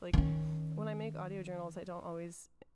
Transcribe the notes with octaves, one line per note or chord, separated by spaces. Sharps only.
D#3 C#4